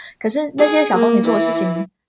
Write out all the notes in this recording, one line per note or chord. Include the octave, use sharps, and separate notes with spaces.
G#4
A#3
E3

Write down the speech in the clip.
可是那些小宫女做的事情。